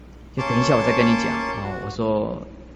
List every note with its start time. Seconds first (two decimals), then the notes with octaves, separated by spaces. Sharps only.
0.38 A#3 C#4 C#5 A5 C6 D6
1.63 F#4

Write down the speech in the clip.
等一下，我再跟你讲哦。我说